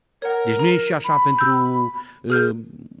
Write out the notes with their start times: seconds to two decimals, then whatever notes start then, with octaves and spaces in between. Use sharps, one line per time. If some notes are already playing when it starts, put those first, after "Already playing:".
0.22 A#4 C#5 F#5
0.59 A#5
1.04 B5
1.39 E6 G6
2.30 G#4 F6 G6